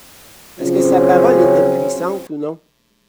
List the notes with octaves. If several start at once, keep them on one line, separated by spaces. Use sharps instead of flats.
C#3 F3 F#3 C4 C#4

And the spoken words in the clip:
Est-ce que sa parole était puissante ou non?